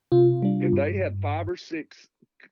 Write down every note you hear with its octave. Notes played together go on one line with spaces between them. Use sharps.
C3 F4
G3 D4
G2